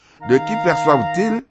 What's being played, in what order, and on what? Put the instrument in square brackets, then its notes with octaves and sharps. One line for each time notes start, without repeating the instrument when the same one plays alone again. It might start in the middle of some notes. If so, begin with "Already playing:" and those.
[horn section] D#3 F5 A#5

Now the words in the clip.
de qui perçoivent-ils